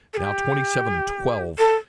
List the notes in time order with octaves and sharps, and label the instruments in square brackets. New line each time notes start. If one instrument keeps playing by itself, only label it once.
[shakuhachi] A4
G4
A4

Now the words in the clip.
now twenty seven and twelve,